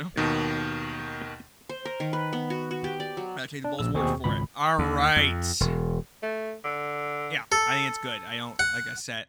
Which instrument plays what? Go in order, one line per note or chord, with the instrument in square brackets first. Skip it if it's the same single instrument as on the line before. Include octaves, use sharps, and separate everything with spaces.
[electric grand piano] D#2 B2 D#3
[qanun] C5
A#4
D#3
B4
B3
F#4
F#4
G4
D5
F#3
[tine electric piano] D4
A#1 E6
D#2 B2 C4 G#4 C#6
G#1 C#2 B5
[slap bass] D#2
F2
E1
[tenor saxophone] A3
D3
[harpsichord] A4
F#5